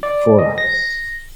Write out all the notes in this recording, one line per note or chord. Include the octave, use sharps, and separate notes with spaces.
D5
D#5
A#6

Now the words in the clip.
for us.